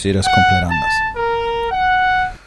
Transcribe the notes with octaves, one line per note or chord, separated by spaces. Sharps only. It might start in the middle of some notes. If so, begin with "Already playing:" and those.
F#5
A5
A#4
F#5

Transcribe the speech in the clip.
sehe das komplett anders.